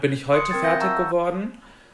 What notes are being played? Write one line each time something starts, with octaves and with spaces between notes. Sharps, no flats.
C6 D#6 C7 C#7
C4 A#4 G5 G#6 A6
F4 E5 F5 G6 A#6
F#5 A5 A#5 C#6 E6 G6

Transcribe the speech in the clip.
bin ich heute fertig geworden.